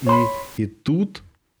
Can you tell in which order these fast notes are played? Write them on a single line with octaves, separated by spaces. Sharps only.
C#5 C6 B5